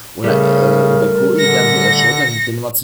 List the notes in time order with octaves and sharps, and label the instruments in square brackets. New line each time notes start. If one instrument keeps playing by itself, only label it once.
[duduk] C#3 [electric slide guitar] G3 A3 [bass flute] A#4
[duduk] D3 [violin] A#6 C#7